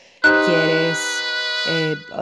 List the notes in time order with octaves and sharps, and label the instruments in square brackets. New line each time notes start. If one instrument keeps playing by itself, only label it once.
[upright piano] D#4 G4 C5 [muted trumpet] B4 [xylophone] F#6